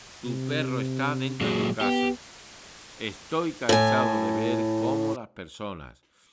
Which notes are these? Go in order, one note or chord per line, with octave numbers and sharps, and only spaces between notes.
C3
A#2 F#3 G#3
B3 G4
A2 G#5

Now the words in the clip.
Tu perro está dentro de tu casa. Estoy cansado de ver cómo las personas